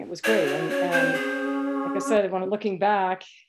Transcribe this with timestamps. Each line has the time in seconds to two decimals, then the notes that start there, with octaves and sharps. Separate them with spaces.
0.24 E4 C#5
0.46 F#4 C#5
0.69 C#4 C#5
0.91 C4 C5
1.14 C#4 G#4